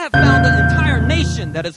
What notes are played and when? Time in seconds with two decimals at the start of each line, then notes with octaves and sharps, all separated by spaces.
0.14 E2 A#2 C#3 F5 G6